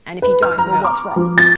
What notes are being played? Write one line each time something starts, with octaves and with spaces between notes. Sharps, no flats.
B4
F6
A#5
D6
F3
A6